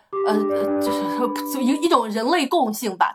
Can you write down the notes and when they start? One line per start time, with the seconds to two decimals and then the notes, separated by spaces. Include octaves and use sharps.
0.13 G4 D6
0.31 D4
0.49 D5
0.68 D4
0.86 B4 B5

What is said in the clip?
呃呃，就是就一一种人类共性吧。